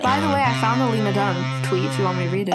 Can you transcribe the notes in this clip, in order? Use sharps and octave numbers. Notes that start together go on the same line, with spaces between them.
G2
C3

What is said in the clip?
By the way I found the Lena Dunham tweet if you want me to read it.